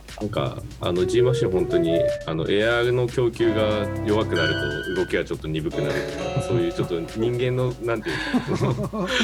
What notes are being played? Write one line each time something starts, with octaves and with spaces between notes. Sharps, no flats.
F#4
A#4
F#4
E5
D5
G2 C3 E4
F#6 G6
D2 C#3
F3 F#3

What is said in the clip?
なんか、あの G マシン本当に、あのエアの供給が弱くなると動きがちょっと鈍くなるとか、 そういうちょっと人間の、なんていう の、